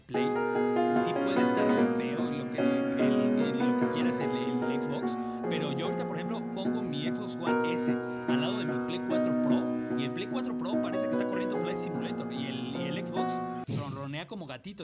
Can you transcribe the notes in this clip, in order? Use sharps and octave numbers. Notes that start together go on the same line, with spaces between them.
B2 G#4
A#4
B2 G#4
F4
B2 F4
C#4
B2 B3
G#3
B3
B2 A#3
B2
B2 C#4
B2 G#3
B2 A#3
B3
B2 A#3
B3
B2 G#4
B2 A#4
A#2 F#4
F3 G#4
F3 G#4
A#2
B2
B2
B2 A#4
B2
B2
B2
B2 D#4
B2
B2
B2
B2 D#4
C#5
B2 B4
B4
F3 G#4
A#2
A#2
F3
B2 F#4